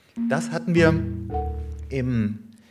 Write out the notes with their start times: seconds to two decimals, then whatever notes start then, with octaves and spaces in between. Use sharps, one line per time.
0.17 A#3
0.76 E2 A2 G3 E4
1.30 D2 A4 A#4 F#5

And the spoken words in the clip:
das hatten wir im,